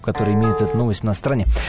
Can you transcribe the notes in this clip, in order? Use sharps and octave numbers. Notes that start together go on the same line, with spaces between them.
D3
G#4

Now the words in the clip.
который имеет эта новость на стране.